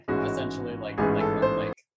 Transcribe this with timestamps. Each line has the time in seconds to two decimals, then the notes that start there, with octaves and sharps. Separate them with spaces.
0.08 A1 G#2 E3 G#3 C#4 F#4
0.98 A1 G#2 E3 G#3 C#4 G#4
1.20 A4
1.42 C5